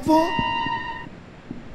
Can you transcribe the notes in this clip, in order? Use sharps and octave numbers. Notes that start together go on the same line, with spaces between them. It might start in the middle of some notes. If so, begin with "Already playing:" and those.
A#5 B5